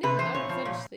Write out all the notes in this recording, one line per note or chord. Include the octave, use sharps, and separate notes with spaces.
C3 B4
E3 C5
A#2 C#5
F3
A#2